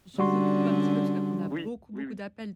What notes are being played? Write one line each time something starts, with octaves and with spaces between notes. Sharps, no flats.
D3 G3 C#4 F#4 C6